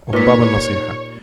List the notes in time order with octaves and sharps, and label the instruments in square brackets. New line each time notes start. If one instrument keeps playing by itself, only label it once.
[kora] A#2 [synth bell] A#3 D#4 G4 [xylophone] B4 D6 B6 [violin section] C#5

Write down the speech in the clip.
ومن باب النصيحة.